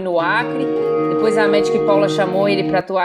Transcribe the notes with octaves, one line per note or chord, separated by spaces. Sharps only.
D#3 A#4
A#3
C#5
F#3
A#4
D#3
G#4
A#3 A#4
D#3
A#4
D#3 A#4
G#4
A#3
A#3 F#4
D#3
G#4
D#3
D#4
D#3
D#3
A#3
D#3
D#3
D#4